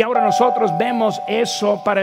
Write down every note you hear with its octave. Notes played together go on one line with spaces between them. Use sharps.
D5 F#5 G5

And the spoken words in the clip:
ahora nosotros vemos eso para